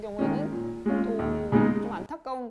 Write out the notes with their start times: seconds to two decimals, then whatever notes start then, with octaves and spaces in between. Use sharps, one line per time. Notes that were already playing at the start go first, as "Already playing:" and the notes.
0.19 D#3 G#3 C#4
0.52 A#2
0.86 G#3 C#4 F4
1.19 D#2
1.52 C#3 G#3 B3 D#4